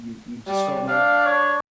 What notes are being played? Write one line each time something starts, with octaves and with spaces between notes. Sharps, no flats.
G3
D4 F5
C#5